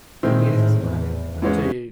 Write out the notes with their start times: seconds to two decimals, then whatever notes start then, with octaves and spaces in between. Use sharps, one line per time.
0.23 A#2 D#3 G#3 C4 E4
0.52 A2
0.82 E2
1.42 G#2 E3 G#3 C#4